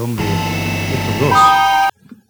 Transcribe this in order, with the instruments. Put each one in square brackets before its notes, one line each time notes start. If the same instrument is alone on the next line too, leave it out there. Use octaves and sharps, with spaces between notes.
[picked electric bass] G1 E3 [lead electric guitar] A#3 A4
[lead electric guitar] D#4 [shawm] G5 [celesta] B5 D#6